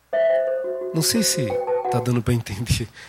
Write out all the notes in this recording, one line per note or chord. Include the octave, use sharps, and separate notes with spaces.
C5 E5
C5
C5
F#4
F#4
F#4
C5
F#4
B4 G5
B4 A5
F#4 F#5